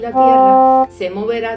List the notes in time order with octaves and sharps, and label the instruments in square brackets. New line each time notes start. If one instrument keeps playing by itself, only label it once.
[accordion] C4